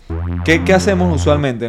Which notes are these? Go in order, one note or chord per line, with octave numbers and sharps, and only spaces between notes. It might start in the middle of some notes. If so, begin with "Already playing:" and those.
E2
F2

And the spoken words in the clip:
¿Qué, hacemos usualmente?